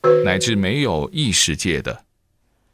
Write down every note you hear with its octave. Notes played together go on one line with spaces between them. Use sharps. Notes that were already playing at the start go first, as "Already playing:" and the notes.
D#3 F#4 B4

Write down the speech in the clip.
乃至没有意识界的。